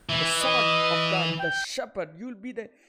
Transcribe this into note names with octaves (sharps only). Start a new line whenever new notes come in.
E3 E5
D#5
G5